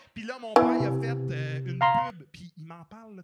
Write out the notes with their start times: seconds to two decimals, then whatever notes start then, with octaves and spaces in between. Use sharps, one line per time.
0.56 E3 B3
0.80 C3
1.81 F5 A#5 C6